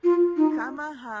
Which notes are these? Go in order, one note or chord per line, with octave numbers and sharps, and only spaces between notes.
F4
D#4